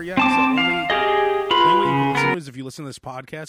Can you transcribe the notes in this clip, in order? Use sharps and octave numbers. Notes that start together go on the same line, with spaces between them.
C4 A5 D6
F5
G4 G#4 D#5
F4 B4 B5
C#3
B3 A#4